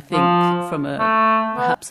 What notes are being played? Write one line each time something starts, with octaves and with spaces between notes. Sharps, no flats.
F3
A3
B3